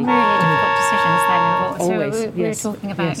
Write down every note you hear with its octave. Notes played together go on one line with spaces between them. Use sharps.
A#4 C#5 A5